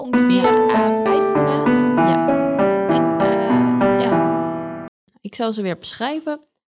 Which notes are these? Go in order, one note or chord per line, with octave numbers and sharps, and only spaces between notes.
B3
A4
A3
G4
D3
B3
E3
C#4
G3
E3
G3
B2
G3
E3